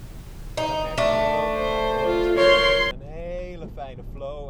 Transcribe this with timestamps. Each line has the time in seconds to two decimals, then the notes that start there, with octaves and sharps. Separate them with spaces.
0.57 D#4
0.98 A3 D4
1.55 C5
2.06 F4
2.38 F3 A#4 C#5 C6